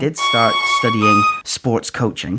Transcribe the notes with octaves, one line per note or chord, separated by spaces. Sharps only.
C#6
D#6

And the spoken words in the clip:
did start studying sports coaching.